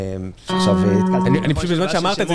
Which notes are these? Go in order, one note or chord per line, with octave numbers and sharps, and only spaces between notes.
F#3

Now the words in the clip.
עכשיו אה, התקלת אותי, אני? פשוט בזמן שאמרת את זה.